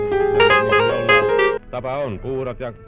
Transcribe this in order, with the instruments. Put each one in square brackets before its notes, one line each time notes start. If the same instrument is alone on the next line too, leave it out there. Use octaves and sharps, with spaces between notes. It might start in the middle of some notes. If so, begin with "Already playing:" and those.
Already playing: [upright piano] G#4
G4
G#4
G#4
[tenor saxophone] A#4
[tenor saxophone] G#4 [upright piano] C5
[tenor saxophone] G#4 [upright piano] C5
[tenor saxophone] A#4
[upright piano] C#5
[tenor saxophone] G#4 [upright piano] C5
[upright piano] G#4
A#4
[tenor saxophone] G4